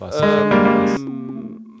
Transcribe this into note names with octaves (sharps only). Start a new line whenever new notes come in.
G#3
G3 A#3
G3 A#3